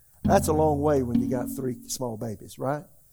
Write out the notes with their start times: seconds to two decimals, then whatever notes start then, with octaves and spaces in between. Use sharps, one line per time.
0.25 F2 C#3 G#3 B3
1.15 A#3 C#4